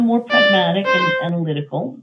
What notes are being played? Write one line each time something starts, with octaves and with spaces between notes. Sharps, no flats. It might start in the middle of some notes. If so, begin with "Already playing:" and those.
D5
C5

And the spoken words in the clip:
more pragmatic and analytical